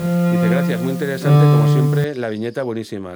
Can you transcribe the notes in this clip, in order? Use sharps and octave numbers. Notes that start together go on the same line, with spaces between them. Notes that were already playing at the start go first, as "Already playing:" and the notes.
Already playing: F3
D3